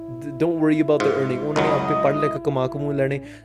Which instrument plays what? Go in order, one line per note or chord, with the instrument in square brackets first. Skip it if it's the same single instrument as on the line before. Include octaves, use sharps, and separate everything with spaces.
[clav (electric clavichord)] G#2 F4
[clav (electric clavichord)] C#2 F#2 F#3 [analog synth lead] D#5